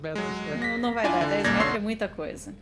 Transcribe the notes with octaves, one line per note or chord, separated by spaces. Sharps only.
F#3 G#3
A#6 B6
D4 E4 F4 D5 G#5
D3
B1 F#2 A#3 D5 G#6 A#6
B2 D3 C#5 C6 E6 C7